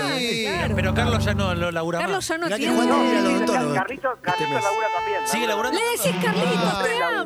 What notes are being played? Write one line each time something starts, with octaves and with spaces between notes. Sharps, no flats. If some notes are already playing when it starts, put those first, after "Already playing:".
D2 G2
B3 E4
A4
F3 F#3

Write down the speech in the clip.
claro, Sí, claro. Pero Carlos ya no lo labura Carlos más. ya no Mirá que. Juan al odontólogo Carrito, este labura también. Sigue labura laburando. Le decís Carlitos, Ah, te amo.